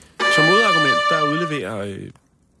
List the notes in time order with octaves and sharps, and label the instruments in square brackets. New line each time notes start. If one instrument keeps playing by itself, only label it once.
[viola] D5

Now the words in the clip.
Som modargument, der udleverer øh,